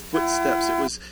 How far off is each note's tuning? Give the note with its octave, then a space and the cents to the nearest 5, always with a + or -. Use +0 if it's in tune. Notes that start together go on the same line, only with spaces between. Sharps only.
E4 +40 F#5 +40